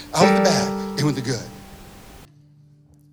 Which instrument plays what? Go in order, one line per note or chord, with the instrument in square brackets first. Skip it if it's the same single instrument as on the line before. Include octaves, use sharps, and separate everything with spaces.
[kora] G3 A4 A#4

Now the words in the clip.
Out with the bad, in with the good.